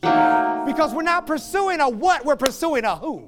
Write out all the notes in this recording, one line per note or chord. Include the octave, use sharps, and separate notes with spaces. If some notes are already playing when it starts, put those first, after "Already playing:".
F#3 A3 A#3 D#4